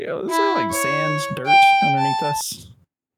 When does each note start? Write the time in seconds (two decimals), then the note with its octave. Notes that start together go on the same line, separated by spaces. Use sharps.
0.30 E4
0.71 C#5
1.47 G5
1.98 A5